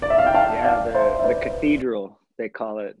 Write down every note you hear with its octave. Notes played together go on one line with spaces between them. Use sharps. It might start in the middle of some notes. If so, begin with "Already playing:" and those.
D5
E5
F5
G5
F5 A5
D5 F5
C5 E5
E5
B4 D5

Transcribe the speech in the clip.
Yeah, the the cathedral they call it.